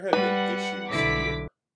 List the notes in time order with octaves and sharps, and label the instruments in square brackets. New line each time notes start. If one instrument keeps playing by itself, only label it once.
[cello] G3 [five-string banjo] B4 [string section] F#5
[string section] B1 D6 B6 [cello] D3 E4